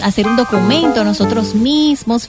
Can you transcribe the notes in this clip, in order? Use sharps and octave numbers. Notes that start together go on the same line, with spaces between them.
G5 C6 D6 D#6 G6
A#2 F#3 G#4 C6 D#6 F6
B3 G#4 F5
D#4
G2 A4